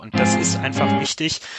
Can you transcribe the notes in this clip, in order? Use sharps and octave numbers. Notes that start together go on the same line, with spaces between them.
G#2 F3 C4 F4 G#4
G#2 G3 C#4 G#4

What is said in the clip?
Und das ist einfach wichtig,